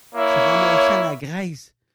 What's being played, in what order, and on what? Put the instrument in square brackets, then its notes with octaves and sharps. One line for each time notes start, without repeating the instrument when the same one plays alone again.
[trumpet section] A#3 E4 C#5